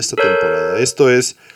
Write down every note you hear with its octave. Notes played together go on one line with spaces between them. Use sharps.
A4 A#4 C#5 G6